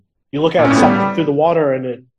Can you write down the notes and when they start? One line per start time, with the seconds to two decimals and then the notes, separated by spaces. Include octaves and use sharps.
0.59 A#2
0.65 C#4
0.71 A2
0.77 B3
0.82 G3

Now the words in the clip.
You look at something through the water and it